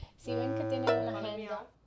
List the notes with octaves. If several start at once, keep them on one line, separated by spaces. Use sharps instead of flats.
A2
A#4 D5 E5